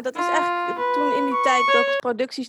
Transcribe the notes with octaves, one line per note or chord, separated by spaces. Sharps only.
F4
B4
C#6
C#5